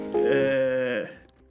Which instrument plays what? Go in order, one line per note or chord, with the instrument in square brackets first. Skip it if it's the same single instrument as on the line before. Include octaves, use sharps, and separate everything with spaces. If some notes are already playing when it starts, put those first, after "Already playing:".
Already playing: [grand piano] G#3 C4 D#4 A#4
[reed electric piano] F4 G#4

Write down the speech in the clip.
é,